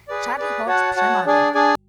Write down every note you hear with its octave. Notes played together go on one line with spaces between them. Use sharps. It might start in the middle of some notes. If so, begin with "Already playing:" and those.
G#4 B4 D5
G#4 B4 D5
F#4 C#5 F#5 A5
F#4 C#5 F#5 A5
D4 G#4 D5 G#5
D4 G#4 D5 G#5